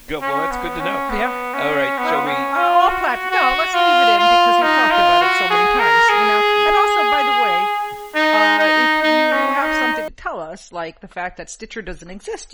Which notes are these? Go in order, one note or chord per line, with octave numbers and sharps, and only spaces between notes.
C#4
B3
C#4
B3
C#4
B3
C#4
F4
F#4
F#4
F4
F4
D#4
F4
F#4
G#4
A#4
G#4
D#4
D#4
D#4
C#4
D#4